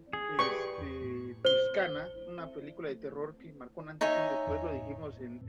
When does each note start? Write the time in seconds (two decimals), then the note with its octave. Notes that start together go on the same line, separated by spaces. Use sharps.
0.13 G#4
0.39 G4 B4 D5 C#6
1.45 C5 G7
4.01 D#4 C#5 E5 G#5